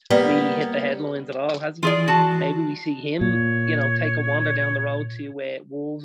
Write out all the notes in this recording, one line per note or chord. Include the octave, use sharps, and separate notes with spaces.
G3 A#3 B3
E3 F4 G#4 D5
F#4 A5
A#2 C#5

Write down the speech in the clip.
really hit the headlines at all, has he? No. Maybe we see him, you know, take a wander down the road to uh, Wolves